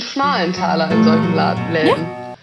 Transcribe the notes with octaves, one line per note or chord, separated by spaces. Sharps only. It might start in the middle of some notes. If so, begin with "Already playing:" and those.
F#3
F#3
A#2 G3 A3
F#3
B2
B2